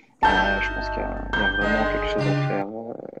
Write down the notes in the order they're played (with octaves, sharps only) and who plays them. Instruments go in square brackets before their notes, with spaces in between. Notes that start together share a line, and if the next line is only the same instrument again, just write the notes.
[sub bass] G1 [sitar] A3 D#4 F#4 [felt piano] A5 G6
[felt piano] G6
[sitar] D3 D#3 G#3
[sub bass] C#3 [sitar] D4 F4 G4